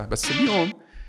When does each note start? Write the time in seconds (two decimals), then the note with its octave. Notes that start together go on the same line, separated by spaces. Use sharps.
0.25 D#4
0.28 D4
0.47 D4